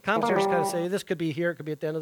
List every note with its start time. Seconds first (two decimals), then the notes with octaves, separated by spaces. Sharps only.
0.16 E3
0.23 A#3
0.29 F#3
0.36 G3